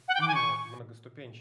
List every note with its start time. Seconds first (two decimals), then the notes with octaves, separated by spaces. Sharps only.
0.08 F#5
0.15 G5
0.21 D6
0.28 G#5
0.34 C#6